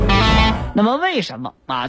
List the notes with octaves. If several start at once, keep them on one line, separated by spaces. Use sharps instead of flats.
G3
A3